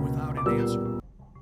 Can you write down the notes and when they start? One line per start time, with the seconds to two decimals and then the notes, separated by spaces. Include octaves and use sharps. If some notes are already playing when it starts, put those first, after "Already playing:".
Already playing: C#2 B2 A#3 C#4
0.37 D6
0.46 A#2 G3 B3 E6